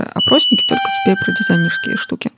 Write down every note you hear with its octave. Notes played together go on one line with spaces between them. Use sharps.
F#7
G5
G6